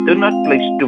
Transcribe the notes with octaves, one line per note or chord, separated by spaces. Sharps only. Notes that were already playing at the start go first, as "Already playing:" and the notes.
Already playing: G#3 C4 F4
G5
F5
D#5
F5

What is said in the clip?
Do not place too